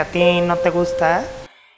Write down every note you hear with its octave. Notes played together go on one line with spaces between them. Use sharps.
C5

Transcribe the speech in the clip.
a ti no te gusta.